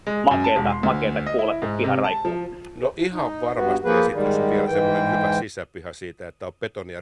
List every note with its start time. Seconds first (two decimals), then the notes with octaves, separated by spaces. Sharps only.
0.07 G#3
0.31 F#2
0.44 A5
0.56 E1
0.71 C6
0.83 D2
1.26 D#5
1.39 E4
1.62 G#2
1.84 C3
2.04 A5
2.25 F3
3.13 D#4
3.55 G2 B3 F#4
3.85 F3 A#3 G#4 B4
4.14 G#2 D#3 G3
4.67 G#2 E3 G5